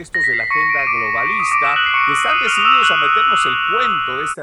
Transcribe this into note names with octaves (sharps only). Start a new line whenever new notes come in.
A#6
B6
C7
C#6 C#7
D7
D#7
D6 D7
D#6 D#7
D6 D7
E6 E7
F#6 F#7
C7
C#6 C#7
D#6 D#7
F6 F7
F7
E6 E7
F#6 F#7